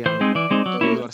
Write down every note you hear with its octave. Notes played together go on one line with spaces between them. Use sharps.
E3 C5
G#3 C4 D#4
E3 D5
G#3 C4 D#4
F#3
A#3 C#4 E4